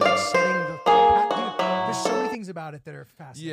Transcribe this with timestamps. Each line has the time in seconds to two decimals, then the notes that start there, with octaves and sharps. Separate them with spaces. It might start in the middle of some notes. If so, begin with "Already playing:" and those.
0.01 D5 F5
0.34 C5
0.86 A#3 G#4
1.31 F#4
1.59 F#3 E4
2.05 A4